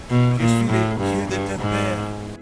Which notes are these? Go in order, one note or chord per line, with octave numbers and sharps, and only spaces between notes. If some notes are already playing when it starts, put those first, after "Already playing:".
B2
A#2
A2
G2
G2
G#2